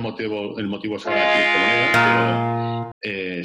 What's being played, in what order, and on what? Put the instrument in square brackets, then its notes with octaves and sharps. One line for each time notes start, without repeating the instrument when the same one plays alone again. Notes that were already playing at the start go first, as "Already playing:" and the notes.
[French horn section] G#3 F4
[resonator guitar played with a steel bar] A#2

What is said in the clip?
motivo, el motivo sea la criptomoneda, pero eh,